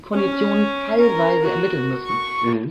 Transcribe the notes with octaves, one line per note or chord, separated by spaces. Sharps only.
C#4
A#4
F#4
C#6